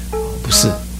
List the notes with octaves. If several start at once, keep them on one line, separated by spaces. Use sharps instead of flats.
A4 G#5
A#1 G#3 E6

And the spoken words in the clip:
不是。